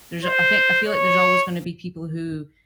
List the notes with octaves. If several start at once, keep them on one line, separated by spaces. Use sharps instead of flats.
C5
C#5